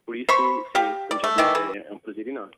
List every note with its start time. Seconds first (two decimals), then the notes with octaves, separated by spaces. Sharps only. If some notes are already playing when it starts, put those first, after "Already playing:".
0.29 C5 B5 C#6
0.75 G4 F5
1.11 D5
1.24 A3
1.38 D#3 E3 A3 D5
1.55 E3